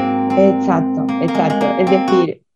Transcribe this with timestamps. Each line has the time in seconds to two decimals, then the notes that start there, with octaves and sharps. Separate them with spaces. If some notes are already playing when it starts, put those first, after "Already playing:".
Already playing: G#2 F#3 A#3 C4
0.30 C4
1.09 A#3
1.28 A#3
1.35 G#3
1.50 G#3
1.61 A#3
1.87 C4
2.08 F#4